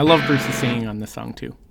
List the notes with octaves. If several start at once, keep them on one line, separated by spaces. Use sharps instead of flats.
C2 A3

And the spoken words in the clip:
I love Bruce's singing on this song too.